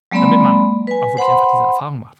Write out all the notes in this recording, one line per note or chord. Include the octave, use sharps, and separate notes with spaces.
F#3 G#3 A#3 C4 D5 B5
B4 G#5
C5 F#5 B5 C6